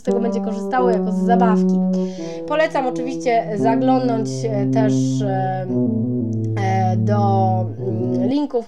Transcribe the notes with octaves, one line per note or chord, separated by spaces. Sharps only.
G3
F#3
E3
C3
B2
A2
B2
A2
B2
A2
B2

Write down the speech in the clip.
z tego będzie korzystało jako z zabawki. Polecam oczywiście zaglądnąć e, też e, e, do mm, linków,